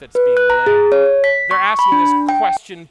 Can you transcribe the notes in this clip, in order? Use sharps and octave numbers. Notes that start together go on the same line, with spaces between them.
B4
F#6
A#5
G#4
C#5
B6
C#6
B5
D4
G5